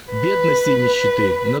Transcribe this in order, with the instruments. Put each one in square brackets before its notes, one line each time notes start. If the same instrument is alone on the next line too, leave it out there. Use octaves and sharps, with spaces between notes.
[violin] B4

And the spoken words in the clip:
бедности и нищеты на